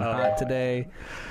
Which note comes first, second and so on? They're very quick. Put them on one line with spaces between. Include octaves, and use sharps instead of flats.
C5 D#5 G5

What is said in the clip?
Oh. hot today,